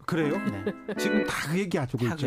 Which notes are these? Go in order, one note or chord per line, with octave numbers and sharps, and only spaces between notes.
G#3 C4 E4
A3 D4 F#4 B4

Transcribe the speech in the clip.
그래요? 네. 지금 다 그 얘기 하고 다 있죠.